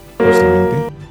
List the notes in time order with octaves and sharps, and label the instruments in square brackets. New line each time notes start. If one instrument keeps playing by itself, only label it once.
[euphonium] F#3 [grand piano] A#3